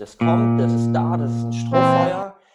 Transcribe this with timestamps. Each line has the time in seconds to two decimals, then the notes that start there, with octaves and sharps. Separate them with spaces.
0.21 A#2
1.72 E3 C4